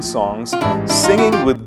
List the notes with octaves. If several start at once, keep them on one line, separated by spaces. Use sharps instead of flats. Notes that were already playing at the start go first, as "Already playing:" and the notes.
Already playing: A#1 A2 F3
F4
A1 G#2 E3 G3 D4 E4
D4 E4
D#4 F4
E4 F#4
F4 G4